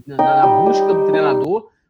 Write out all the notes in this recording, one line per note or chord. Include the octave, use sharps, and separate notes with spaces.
D#4 G5
G3
G3
D#4
D#4